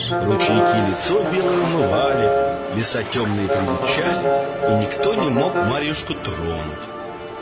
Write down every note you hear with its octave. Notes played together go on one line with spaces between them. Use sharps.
F3
G3
F3
D#3
F3
C#3
D#3
C#3
C3
C#3
D#3
C#3
C#3
C3
C3
C#3
F3
C#3
C#3
C#3
C3
C#3
F3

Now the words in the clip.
ручейки лицо белое умывали, леса темные привечали, и никто не мог Марьюшку тронуть.